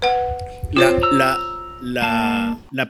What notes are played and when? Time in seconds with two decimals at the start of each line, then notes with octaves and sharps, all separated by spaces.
0.02 B4 F#5
0.77 C4 F4 C5 C#5
1.03 A#5 E6
2.02 A#3 D5 A5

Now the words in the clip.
La, la, la, la